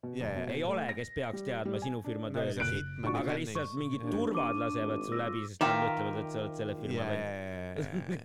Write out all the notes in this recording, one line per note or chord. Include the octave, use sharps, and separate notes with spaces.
B2
F1
B2
A3
A#6
G3
G3
G#5
D4
D#5
F#1 F#6 D7
A#2 D4 F#4 C#6
C#6
D#2 D4
D6 D#7
G#1
F4 E6 A#6
D#3 F4 A#4 E5 G5 D6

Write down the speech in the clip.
yeah,. ei ole, kes peaks teadma sinu firma no, töölisi, aga lihtsalt mingid yeah. turvad lasevad su läbi, sest nad mõtlevad, et sa oled selle firma vend.